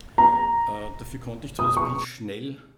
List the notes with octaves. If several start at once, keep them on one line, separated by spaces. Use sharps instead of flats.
A#5
D#6
C#6